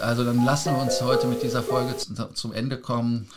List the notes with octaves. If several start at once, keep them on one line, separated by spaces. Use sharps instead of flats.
C#4 G#5
F#4 C#5 F5 A5 C#6
B4 C5 D#5
G#4 A#4 G#5 D#6 E6
A4
G4 G#4 E5 G#5